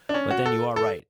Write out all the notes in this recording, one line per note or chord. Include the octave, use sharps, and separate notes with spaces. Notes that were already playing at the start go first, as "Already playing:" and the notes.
D4
C#4
F#4
A4
A4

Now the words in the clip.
But then you are right.